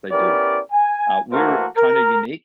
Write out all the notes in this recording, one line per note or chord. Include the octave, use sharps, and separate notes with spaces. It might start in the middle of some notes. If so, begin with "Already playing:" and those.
B3 C#4 E4 G4 A#4 D5
G#5
E3 A3 A#3 F#4 A#4 C5
A#4